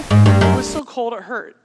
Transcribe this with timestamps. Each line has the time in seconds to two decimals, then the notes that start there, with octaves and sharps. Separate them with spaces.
0.11 G#2
0.26 G2
0.41 F#2